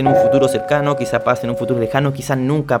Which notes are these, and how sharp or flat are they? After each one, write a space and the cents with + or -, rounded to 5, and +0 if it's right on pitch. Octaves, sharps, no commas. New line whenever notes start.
C#5 -15 F#5 -5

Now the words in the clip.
en un futuro cercano, quizás pase en un futuro lejano, quizás nunca